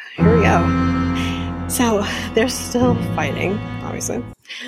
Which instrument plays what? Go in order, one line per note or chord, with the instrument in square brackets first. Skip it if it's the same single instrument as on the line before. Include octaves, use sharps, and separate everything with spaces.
[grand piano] F#1 F2 C#3 E3 [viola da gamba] A#3 C4
[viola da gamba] B3 C#4
[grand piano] A1 G#2 F3 [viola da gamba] B3 C#4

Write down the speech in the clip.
Here we go. So they're still fighting, obviously.